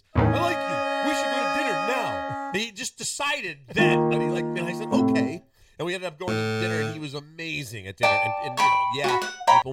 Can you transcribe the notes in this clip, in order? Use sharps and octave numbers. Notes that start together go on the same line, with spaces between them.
E2 A2 D#3 C#4 C#5 D#5
D#3 A#3 F4
A2 C3 A3
A2
D5 G5 A5 D6
G5 B5 C#6
F#4 B5
F#5
C#5 G5 A#5 B5